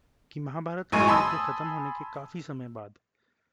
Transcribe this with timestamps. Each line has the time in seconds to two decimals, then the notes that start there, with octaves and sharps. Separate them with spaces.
0.92 A1 F#2 G#3 G#5 C#6 D#7
1.08 G#5 A5 B5 C6 D#6 E6